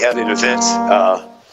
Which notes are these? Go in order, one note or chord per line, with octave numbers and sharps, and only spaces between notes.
G2 A#3